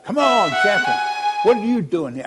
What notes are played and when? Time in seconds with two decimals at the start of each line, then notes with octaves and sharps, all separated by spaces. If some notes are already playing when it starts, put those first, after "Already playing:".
0.20 E5
0.54 F#5
0.88 G#5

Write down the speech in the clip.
Come on, chaplain. What are you doing here?